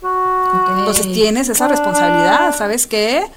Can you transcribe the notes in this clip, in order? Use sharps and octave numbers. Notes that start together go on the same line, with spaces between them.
F#4
D4
D4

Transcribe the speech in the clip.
Entonces tienes esa responsabilidad, ¿sabes qué?